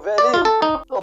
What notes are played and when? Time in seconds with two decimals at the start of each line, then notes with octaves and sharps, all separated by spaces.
0.18 D5
0.34 F4
0.45 A4
0.62 D#4